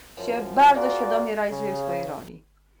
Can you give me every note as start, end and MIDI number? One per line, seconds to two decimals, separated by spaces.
0.18 0.74 42
0.18 0.74 53
0.76 1.27 65
0.76 1.27 66
0.76 1.27 68
0.76 1.27 70
0.76 1.27 74
1.51 2.12 49